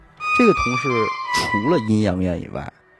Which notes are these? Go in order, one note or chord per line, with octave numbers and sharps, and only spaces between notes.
D#6
D6
C6
B5